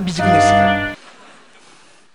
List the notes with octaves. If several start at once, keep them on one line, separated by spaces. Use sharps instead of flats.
G2 D4 D#4 F5